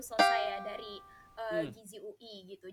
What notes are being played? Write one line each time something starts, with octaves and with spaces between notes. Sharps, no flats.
G4 F5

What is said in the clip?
selesai ya dari uh, hmm. gizi UI gitu.